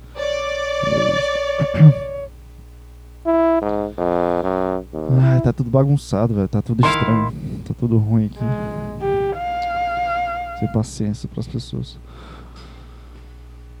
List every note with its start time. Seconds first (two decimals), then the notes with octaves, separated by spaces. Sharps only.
0.19 C#5 D5
3.26 E4
3.62 G#2
3.98 F2
4.43 F#2
4.93 D#2
5.23 E4
6.83 D#3 E4 F5 C6
8.38 G#3
9.02 G4
9.37 F5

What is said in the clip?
Egoísta. Ai, tá tudo bagunçado, velho. Tá tudo estranho. Tá tudo ruim aqui. Sem paciência para as pessoas.